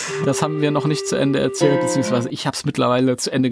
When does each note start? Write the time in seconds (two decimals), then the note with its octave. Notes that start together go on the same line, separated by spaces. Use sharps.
0.07 G4
1.61 F3 D#4 B5
2.04 G#3